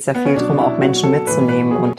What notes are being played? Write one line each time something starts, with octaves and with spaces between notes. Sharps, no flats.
B3
C#4
B2 F#3 D4
E4
B2 F#3 F#4
A4
A2 E3 B4
B4
B2 F#3 G#4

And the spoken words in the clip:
es ja viel drum, auch Menschen mitzunehmen. Und